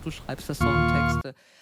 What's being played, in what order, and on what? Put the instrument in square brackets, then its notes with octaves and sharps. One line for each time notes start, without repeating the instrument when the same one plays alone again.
[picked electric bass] D#2 A#2 [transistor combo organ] F4 C#6